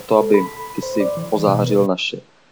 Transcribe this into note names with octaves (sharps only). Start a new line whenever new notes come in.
A4
B5
C5
D5
E3
B2
B4